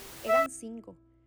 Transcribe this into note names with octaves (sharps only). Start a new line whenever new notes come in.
E5